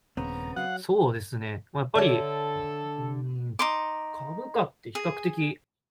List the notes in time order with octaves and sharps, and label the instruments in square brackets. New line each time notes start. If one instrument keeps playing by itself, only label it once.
[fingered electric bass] D#1 [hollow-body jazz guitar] C#3 B3 C4 [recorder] A#5
[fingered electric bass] F#3 [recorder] F5 [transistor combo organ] F#5
[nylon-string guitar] D3 E5 A5 [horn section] A4 [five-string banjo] C#5 D5
[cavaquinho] D#4 C6 D6
G#4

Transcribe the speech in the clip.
そうですね。まあやっぱり、うーん、株価って比較的